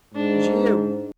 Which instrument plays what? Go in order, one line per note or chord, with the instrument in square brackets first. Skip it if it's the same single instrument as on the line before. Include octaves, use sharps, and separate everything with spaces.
[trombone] G#2 [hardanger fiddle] D4